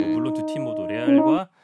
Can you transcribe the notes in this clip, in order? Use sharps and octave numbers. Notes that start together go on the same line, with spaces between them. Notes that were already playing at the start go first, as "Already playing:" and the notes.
Already playing: D#4
C#4
D#4